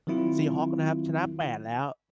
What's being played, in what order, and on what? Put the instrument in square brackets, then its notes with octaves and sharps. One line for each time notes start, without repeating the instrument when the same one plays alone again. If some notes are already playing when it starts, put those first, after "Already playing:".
[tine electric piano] D#3 F#3 C4 E4 F4